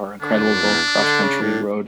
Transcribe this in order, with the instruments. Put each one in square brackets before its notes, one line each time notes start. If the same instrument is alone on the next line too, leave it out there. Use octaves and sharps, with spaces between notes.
[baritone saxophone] D3 [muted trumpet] D4
[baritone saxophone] F#2
E2
C#3
D3
C#3
A2